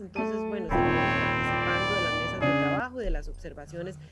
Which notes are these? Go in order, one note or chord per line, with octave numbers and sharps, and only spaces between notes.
A3 A5 D#7
D#1 G#1 C4 F4 C#5 G5 B5
D5
C#3 D4 G#4